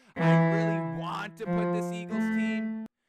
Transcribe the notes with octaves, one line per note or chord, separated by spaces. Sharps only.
E3
F3
A3